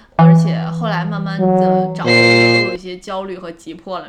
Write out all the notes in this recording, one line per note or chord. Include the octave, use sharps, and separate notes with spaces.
E3
F#3
A#2 C5 C7